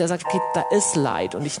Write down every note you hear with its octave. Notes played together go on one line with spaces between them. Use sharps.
B4 D#5 G5 A5 A#5 C6